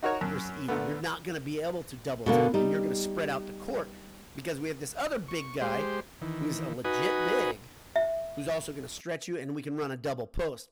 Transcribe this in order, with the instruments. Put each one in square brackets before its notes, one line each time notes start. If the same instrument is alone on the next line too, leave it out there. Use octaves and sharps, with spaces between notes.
[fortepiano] D#4 F#4 A#4 C#5
F#2
A#2 D3 A3 B3
[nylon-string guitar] B2 D3 A#3
G3 D#4
[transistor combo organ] C#6
G#3 G4 C5
D#3 E3
D#4 F#4 B4 G#5 D#6
[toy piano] E5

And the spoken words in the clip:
versus Edey. You're not gonna be able to double team, and you're gonna spread out the court because we have this other big guy who is a legit big who's also going to stretch you, and we can run a double post.